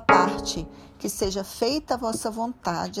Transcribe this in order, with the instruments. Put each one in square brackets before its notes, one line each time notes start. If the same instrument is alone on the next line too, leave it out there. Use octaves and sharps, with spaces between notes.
[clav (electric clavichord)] D3 G#3 C#4 G#4 A#4